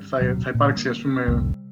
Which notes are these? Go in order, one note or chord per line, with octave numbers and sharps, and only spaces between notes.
D1 B2 F#3
A#2
A#3
C2 F2 A2 D3